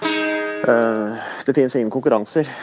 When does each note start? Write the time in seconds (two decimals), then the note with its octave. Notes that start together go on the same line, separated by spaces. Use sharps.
0.02 G#3 D#4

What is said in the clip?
Eh, det finnes ingen konkurranser.